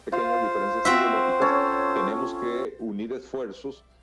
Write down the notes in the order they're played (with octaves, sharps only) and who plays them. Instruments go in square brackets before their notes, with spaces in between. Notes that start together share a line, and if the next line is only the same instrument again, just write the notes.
[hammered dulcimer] F4 F5 [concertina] C5
[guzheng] C4 F#4 E5 [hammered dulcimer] F4
[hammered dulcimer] C#4 A4 C#5